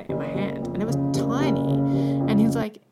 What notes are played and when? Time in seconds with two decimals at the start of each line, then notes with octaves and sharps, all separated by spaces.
0.09 F#1
0.35 F#1
0.62 F2
0.88 C#3
1.15 F#1
1.41 F#1
1.67 C#3
1.93 F#1
2.20 F2